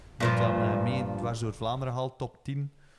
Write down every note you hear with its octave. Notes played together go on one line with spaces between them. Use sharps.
G2 A#2 F3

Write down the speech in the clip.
doet dan mee, dwars door Vlaanderen haalt top 10.